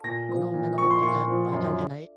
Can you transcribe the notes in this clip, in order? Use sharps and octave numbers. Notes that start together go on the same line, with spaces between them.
A#2 A#6
F3
A#2
F3 C#6
C6
A#2 C#6
F3
F#2 C6